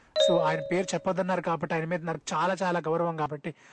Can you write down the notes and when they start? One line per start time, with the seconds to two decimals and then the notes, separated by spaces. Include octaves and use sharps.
0.16 C#5 D#5